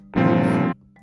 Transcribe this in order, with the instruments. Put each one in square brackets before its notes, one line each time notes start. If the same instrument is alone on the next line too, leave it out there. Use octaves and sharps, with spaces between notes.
[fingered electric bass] G2 A#2 [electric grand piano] F3 C4 F4